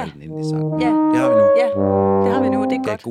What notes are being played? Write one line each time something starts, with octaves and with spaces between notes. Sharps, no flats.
D#3
D#4
C#5
G2
C4